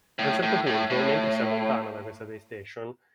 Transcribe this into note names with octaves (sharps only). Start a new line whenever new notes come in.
A2
A2
A2
A2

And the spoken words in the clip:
A un certo punto, mentre si allontana da questa base station,